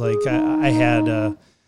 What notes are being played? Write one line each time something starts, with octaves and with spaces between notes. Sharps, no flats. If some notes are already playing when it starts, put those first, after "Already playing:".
G#4
D#4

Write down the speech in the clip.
Like I, I had a,